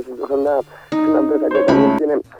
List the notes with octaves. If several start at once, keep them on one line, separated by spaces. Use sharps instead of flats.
D#4
C5 C#5
C#2 A3 B5